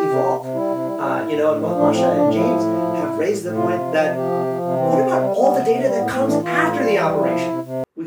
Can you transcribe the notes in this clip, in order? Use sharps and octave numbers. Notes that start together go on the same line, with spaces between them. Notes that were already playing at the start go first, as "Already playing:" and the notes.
Already playing: G4
C3
C3
C3
G3 E4
C3
G3
G3
A2
A2
A2
F3
A2 D4
F3 C4
A2
D4
A2
F3 E4
A2
F3
A2
A2
A2
A2
A2
C3 F4
C3
F3
C3
F3 G4
C3
F3
C3
E3 C4
C3
C3
G3
G3 B3
C3
C3
G3
A2 B3
A2 C4
E3 D4
E3 F4
A2
G3
E3
G3
F3 E4
C3
C3
C3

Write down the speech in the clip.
evolve. Uh, you know, and both Masha and James have raised the point that what about all the data that comes after the operation? We've